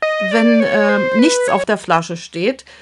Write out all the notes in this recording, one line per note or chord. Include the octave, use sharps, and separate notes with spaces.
D#5
D5
C#5
C5
B4
C#5